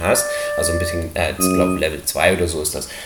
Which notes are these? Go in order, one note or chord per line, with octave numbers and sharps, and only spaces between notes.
D5
F#2 D#6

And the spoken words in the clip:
hast. Also ein bisschen, äh, ich glaube Level 2 oder so ist das